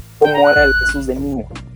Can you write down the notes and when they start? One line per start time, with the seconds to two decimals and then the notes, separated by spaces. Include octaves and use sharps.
0.23 G5
0.33 A#5
0.44 F#6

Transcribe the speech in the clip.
cómo era el Jesús de niño.